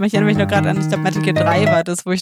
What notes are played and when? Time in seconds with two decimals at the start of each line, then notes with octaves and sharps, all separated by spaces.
0.15 D#3
0.35 G2
0.55 D#3
0.76 D#3
0.96 D#3
1.15 D#3
1.36 G#2 D#5
1.51 D#3 C#5
1.66 E5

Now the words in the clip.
Ich erinnere mich noch gerade an, ich glaube Metal Gear 3 war das, wo ich